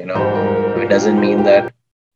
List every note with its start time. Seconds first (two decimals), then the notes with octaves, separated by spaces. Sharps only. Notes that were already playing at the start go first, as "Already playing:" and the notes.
0.15 G#2 G3 C5
0.35 A#4
0.56 A#4
0.76 F4
0.97 G4
1.17 C5
1.38 G4